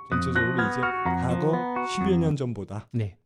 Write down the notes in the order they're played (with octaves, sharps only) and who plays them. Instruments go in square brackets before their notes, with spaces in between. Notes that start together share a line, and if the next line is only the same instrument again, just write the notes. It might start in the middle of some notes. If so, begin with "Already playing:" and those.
Already playing: [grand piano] C#6
[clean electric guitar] F2 [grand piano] D#6 F#6
[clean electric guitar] F3 [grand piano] F#6 A#6
[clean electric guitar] B3 [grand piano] F6 G#6
[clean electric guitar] F#4 [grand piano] C#6 F6
[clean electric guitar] F2 [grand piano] F#5 A#5
[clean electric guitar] F3
B3
F#4
F2